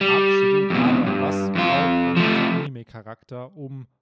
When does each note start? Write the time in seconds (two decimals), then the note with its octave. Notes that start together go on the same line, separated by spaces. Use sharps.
0.01 G3
0.70 F2 B2
1.06 G2
1.55 F2 F4
2.17 F3 A3